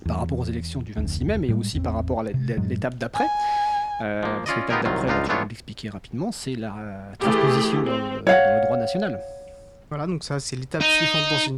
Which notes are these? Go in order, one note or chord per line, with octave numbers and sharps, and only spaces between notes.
E2
F1 D2
A2 G3 G#3
A1 E2 C4
C3
F#2 A2 F#3 G#3
G#5
F3 A#3
C#4 F4 D5 D#5
B3 D#4 F4 G4 G#4 A#4
C2 D#3 F#3 F4
C#2 D4 D#4 F4 F5
E3 A3 B3 D4 F4 C#5
E3 A3 G4 G#4
C4
C#5 F5 F#5
D#4